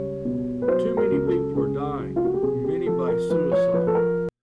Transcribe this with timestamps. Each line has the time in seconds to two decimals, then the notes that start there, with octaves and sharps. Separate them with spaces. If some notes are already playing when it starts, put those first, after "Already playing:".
Already playing: C#2 G3 C#5
0.25 B2
0.62 B4
0.68 F#3 C5
0.97 A#4
1.11 C#2
1.26 A4
1.55 C#2 G#4
1.99 F#3
2.16 F4
2.25 F#4
2.34 G4
2.42 C3 G#4
2.64 G4
2.86 F3 A4
3.08 A#4
3.30 F3 B4
3.52 C#5
3.73 F3 B4
3.87 A4
3.95 A#4